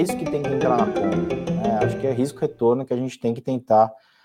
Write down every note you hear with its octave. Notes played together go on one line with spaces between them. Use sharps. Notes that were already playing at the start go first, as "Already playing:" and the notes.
Already playing: G3
B3
D4
C3 G4
A4
D#3 G#4
F#4
G#3 G4
F#4
C4 F4
E4
E2 F4
C3
E3
G#3
A#2 G4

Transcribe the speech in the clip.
isso que tem que entrar na conta. Né? Acho que é risco-retorno que a gente tem que tentar